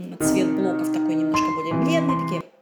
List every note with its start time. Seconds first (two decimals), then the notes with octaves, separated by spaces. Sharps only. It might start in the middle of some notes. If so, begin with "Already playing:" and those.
0.21 C3 D#3
1.34 C6
1.71 C3 E3
2.09 C6